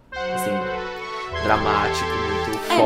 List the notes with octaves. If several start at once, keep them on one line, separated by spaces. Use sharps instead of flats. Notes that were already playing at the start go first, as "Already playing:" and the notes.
F#3 C5 F#5
F#4 A4 B4
E5 C#6
E2 G4 A4 C6 G#6
A3 D#4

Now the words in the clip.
Assim. Dramático, muito É, forte.